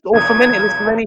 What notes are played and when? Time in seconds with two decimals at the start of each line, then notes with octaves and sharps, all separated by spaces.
0.14 B1 E2 D#6 G#6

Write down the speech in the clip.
or for many, at least for many